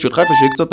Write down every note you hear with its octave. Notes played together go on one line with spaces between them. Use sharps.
A5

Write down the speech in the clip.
של חיפה, שיהיה קצת